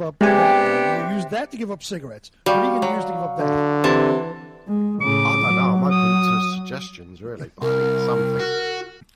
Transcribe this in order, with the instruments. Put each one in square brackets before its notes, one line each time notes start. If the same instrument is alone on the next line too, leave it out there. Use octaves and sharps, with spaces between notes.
[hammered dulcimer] C3 [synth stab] G#3 G#5 [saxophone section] B3 D4 G4
[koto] G3 [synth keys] F#4 F5 C#6
[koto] F#3
[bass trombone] D3
[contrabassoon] C3 [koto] E3 A5 [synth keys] C6
[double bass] G#3
[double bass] A2 C#3 [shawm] D6
[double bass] F#3
[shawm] D#6
[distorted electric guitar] C2 [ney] A#4
[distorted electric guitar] F#4